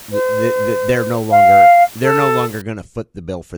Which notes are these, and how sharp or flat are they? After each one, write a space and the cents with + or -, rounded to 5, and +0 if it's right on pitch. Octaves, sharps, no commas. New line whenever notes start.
C5 -40
F5 -5
A4 +10